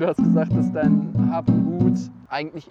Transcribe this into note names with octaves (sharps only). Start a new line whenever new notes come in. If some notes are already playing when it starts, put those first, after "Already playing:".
F3 A3 C4
A#2 F#3 B3
E3 G#3 C#4
A#2 G3 B3
A#2 F#3 A3 C4
A#2 F#3 B3